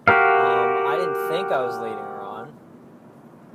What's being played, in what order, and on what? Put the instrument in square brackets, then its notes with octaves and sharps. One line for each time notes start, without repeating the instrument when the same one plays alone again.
[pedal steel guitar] F#4 G4 A#4 F5